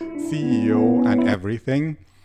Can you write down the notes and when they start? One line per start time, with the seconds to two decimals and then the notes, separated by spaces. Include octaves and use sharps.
0.01 E4
0.15 D4
0.25 E4
0.42 B3
0.51 C#4
0.70 C#4
0.75 B3
0.99 C#4
1.18 E4